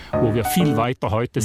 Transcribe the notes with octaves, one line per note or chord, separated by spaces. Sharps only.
D2 D#5
F#5
D3 A3 D4